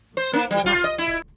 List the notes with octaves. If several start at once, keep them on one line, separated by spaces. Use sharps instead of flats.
C5
A#3
G3
F4
D#5
E4